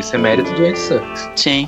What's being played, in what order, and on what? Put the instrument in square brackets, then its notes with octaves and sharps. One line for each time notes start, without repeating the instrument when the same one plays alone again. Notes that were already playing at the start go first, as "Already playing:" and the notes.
Already playing: [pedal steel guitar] A3
[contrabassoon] F2 [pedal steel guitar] B4
[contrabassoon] F#2
[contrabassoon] F2 [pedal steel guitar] D4
[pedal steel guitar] G4
A3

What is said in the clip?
isso é mérito do Andy Serkis. Sim,